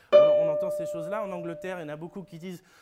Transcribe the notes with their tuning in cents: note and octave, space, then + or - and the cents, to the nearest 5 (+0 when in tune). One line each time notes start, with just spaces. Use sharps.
D5 +25